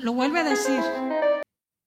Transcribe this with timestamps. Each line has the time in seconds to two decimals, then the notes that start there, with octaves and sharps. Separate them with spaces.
0.19 B4
0.35 B3
0.50 G#4
0.65 C5
0.78 E4
0.94 C4
1.10 D#4
1.22 D5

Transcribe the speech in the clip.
lo vuelve a decir.